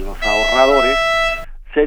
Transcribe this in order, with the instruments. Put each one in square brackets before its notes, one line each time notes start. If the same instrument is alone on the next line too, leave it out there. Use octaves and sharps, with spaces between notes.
[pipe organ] E5
E5